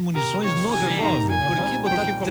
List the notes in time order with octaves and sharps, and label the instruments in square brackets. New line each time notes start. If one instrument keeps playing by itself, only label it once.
[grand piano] C3 [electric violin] A#4
[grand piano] D#3 A#3 D#4 [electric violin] C#5
[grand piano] C3 [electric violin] G#5
[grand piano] D#3 A#3 D#4 [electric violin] A#5
[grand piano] A#2 [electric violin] G#5
[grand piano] G3 C4 D#4
[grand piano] A#2 [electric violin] G5